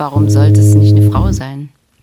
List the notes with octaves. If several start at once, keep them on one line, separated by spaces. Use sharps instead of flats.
G#2
C2